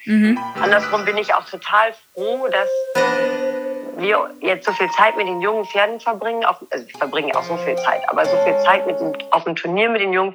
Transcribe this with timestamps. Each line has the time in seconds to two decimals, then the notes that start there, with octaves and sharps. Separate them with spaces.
0.24 A#2
0.36 G5 B5
0.55 G#1 D2 G4 B4 E6
0.82 D#6 F#6 B6 D7
2.18 C5
2.95 B3 D4 D#5
4.67 A#5
6.94 G#4
7.33 F3
7.77 G5
8.24 G#3 C#4 A4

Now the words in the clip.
Mhm. Andersrum bin ich auch total froh, dass wir jetzt so viel Zeit mit den jungen Pferden verbringen, auf, also ich verbringe auch so viel Zeit, aber so viel Zeit mit dem, auf dem Turnier mit den jungen